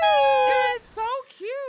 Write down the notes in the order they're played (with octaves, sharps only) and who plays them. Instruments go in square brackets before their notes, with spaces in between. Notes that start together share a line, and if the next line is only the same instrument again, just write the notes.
[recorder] G#5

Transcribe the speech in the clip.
It was so cute.